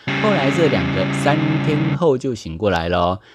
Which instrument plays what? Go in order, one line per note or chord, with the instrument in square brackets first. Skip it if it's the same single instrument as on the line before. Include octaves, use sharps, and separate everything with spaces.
[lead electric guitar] C#3 G3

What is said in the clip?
后来这两个三天后就醒过来了，